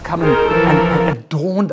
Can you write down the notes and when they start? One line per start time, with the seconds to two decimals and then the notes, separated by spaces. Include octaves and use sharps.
0.20 D#3 D#4 G#4 A#4 C5
0.49 E3 F3 A4 A#4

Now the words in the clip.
come and, and, and adorned